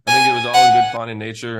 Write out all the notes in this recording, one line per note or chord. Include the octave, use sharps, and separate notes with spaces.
G#5
F#5